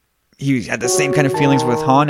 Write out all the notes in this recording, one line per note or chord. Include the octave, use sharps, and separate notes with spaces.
F#4 G4 C#5
D#3 A5